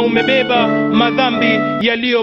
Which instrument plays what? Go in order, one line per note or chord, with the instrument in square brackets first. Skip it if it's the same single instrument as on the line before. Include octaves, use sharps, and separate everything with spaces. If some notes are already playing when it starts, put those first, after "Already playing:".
Already playing: [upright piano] D3 A3 E4 G#4
[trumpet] F#5
[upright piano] D3 A3 D4 G#4 [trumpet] E5
[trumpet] D5
[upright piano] D3 G#3 B3 [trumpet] E5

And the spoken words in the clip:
umebeba madhambi yaliyo